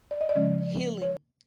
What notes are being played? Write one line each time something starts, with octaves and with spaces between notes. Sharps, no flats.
D5
D#5
D5
C#3 F3 G#3 C#4
C#5